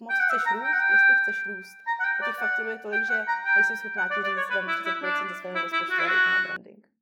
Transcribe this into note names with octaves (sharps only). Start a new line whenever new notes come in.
G5
F#5
E5
A#5
G5
F#5
G5
A#5
F#5
G5
D5
F#5
G5
F#5
A#5
G5
F#5
D5
D5
C#5
B4
E4
E4
D4
E4
E4
F#4
E4
F#4